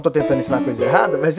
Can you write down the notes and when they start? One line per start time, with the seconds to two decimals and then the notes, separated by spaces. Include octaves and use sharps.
0.20 D#4 E4 A4 E5
0.32 E4 C#5
0.48 F#3 C#4 D4
0.78 F#4 G#4 A#4 C5 C#5